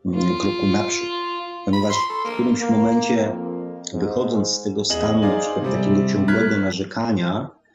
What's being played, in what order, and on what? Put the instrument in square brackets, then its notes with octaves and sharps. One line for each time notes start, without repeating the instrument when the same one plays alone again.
[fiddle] F4
[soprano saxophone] B5
C6
A4
A#3
[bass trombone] A#3
F2
G#2
[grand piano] E2 G#4 D#5 F#7
D#4 G#4 C5 D5 F5
C3 G3 C4
F6 F#6 G#6 B6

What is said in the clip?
kroku naprzód. Ponieważ w którymś momencie, wychodząc z tego stanu, na przykład takiego ciągłego narzekania,